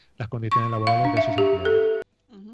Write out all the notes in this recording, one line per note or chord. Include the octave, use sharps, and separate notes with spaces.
C#6
F5
D4
E5
G4
A4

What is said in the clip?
las condiciones laborales de sus empleados.